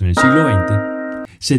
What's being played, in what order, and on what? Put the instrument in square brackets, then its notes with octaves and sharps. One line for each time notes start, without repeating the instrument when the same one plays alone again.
[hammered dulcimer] C4 D#4 A#4